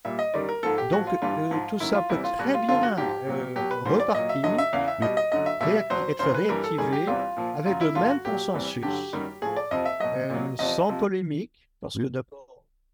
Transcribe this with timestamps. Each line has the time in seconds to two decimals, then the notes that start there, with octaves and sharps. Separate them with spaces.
0.05 A#2 G3 E5
0.19 D#5
0.34 F#2 D#3 G3 D5
0.49 A#4
0.63 G#2 F3 A4
0.78 G4
0.92 A2 F3 F#4
1.07 F4
1.22 G2 E3 G3 F4
1.51 G#2 F3
1.80 F#2 D#3 F#3 E4
1.95 F4
2.10 E2 C3 E3 G3 E4
2.24 F4
2.39 B2 G3 F#4
2.54 F4
2.68 F#2 D3 F3 F4
2.83 F#4
2.98 G#2 F3 G4
3.27 A#2 F#3
3.56 B2 F#3 G4
3.71 B4
3.85 G#2 E3 G3 C5
4.00 D5
4.15 A#2 F#3 D#5
4.29 E5
4.43 G2 D3 F#3 D#5
4.58 E5
4.73 E2 C#3 E3 F5
4.88 E5
5.02 B2 G3 D#5
5.17 D#5
5.32 F#2 D3 F#3 D#5
5.46 E5
5.60 B2 G3 E5
5.75 E5
5.90 E2 B2 F#3 C5
6.19 F#2 C#3 E3 C5
6.34 B4
6.49 G2 E3 G3 A#4
6.64 A4
6.78 F#2 D#3 G3 G#4
6.93 G4
7.07 E2 C3 E3 G3 F4
7.37 A#2 F3
7.65 F#2 C#3 F#3 F4
7.81 E4
7.95 G2 D3 G3 F4
8.10 F#4
8.25 A#2 F#3 G4
8.54 E2 C3 E3 G3
8.83 G2 D3 F#3 G4
9.13 F#2 D#3 G3
9.42 A2 F3 G#4
9.56 D5
9.71 F2 C3 F3 D#5
9.85 E5
10.00 B2 F#3 D#5
10.29 A#2 F#3
10.59 E2 C3 F3 D#5
10.89 C3 F3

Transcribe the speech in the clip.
Donc, euh, tout ça peut très bien euh, repartir, mmh. être réactivé avec le même consensus, euh, sans polémique, parce que d'abord,